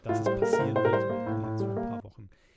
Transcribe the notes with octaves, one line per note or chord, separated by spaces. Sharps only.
A2 F4
G3 C5
A#3 A#4
A#4
A2 C5
A2 C5
A#4
G3 C5
A#3
A2
A2
G3
A#3